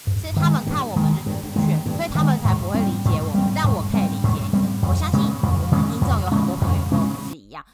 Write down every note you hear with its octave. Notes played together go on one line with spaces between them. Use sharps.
G2
D#3 G#3
G2
D#3 G#3
G2
D#3 G#3
G2
D#3 G#3
G#2
G3 C4
G#2
G3 C4
G#2
G3 C4
G#2
G3 C4
F2
C#3 G#3 C#4
F2
C#3 G#3 C#4
F2
C#3 G#3 C#4
F2
C#3 G#3 C#4